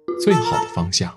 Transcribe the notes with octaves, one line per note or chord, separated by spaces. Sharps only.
F4
A4
A#4
A4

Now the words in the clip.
最好的方向。